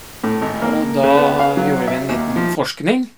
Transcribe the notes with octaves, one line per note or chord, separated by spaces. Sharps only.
A2
G#1
A#3
C#3
B3
F5
F#3
E5
D#2
F3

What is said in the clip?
Og da gjorde vi en liten forskning.